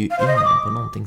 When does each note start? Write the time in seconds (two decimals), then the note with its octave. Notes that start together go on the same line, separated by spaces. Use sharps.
0.11 F5
0.19 C5
0.28 D#5
0.36 D#6
0.45 D6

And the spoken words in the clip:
ju ingen på någonting